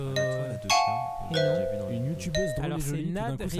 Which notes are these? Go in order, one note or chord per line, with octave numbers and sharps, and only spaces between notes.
D#5
F5 F#5 G#5 A5 C#6
B4 C5 E5
D#5